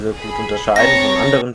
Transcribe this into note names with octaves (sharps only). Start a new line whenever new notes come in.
G#4 B5
C4 D4 C#5 A#5 A6 A#6